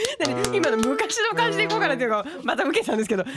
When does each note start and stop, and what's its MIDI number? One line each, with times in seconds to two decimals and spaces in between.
0.23 0.60 47
0.63 1.11 69
1.33 2.01 52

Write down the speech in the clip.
何？今の昔の感じでいこうかなっていうかまた受けたんですけど。